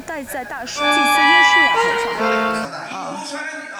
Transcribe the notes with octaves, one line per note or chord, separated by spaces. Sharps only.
D4 G#5 D6
B5
A#4 C6
A3 C5 F5